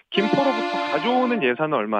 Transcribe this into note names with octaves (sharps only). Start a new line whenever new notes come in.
D4 F4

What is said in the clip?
김포로부터 가져오는 예산은 얼마